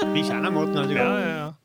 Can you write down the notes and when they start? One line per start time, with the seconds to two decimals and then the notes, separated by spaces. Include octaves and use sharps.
0.02 G3 D#4 G4
0.99 B3 B4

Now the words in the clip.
Vi kjenner Morten ganske godt. ja, ja.